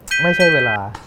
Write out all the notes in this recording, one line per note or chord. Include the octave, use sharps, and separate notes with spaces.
G6 B6 D#7 G7
G6 B6 D#7 G7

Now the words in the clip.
ไม่ใช่เวลา